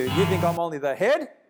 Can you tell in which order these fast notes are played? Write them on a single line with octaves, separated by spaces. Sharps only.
G2 D3 E3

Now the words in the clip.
You think I'm only the head?